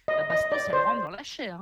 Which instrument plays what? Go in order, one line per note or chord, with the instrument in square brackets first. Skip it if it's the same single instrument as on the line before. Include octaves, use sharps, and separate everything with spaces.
[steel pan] D#5
D#5
D5
C5